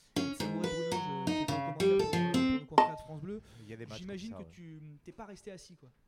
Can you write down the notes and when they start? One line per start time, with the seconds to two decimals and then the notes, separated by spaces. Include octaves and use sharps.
0.16 C#4
0.40 G#2
0.64 B4
0.92 F#3
1.27 D#4
1.48 C#3
1.80 G3
1.99 A4
2.13 F3
2.34 C4
2.78 D#5 A5